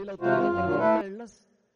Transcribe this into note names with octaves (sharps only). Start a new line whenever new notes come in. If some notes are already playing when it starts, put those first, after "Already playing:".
C3 G#3 F4 F#4 C5
G#3 C4 F4
F#2 F4
A#2 D3 D#3 F#3 F4
A3 E4 A4 B4